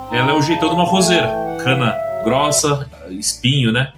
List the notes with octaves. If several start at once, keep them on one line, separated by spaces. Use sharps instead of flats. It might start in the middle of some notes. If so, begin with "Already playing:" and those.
Already playing: C4
D#4 A#5
C#3 A5
A3 A5
G#5
G5
G#5
E3 G5
F#5
C#3 F#5
E5
F#3
F#3